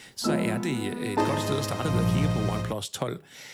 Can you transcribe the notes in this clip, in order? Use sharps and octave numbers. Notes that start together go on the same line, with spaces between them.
F3 G#3 B3 E6
G#2 D#4 G#4 C5 D#5 A5
A#1 G2 A#2 F3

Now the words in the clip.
så er det øh, et godt sted at starte ved at kigge på OnePlus 12.